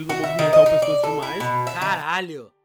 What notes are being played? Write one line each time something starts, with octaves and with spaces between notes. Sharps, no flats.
F#4
E5
D#3
D#5
D#4
D5
A4
E4
B2
E5
D#3